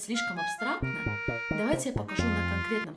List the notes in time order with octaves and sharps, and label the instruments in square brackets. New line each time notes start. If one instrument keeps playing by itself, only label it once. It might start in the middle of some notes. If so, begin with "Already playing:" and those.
[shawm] F5
G#5
F5
[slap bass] C3 [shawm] A#4
[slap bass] G#2
A#2
D#3
C3
G#2
[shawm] D#4
[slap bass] F2 [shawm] F4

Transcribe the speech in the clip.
слишком абстрактно, давайте я покажу на конкретном